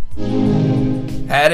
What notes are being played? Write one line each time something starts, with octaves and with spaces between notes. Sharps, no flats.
A#2 G#3 C4 D#4 G#4
C3 D#3 C4 D#4 G#4